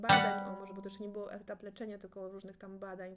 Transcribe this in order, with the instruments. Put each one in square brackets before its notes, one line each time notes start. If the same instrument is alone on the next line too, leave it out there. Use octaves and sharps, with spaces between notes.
[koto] G3 F#5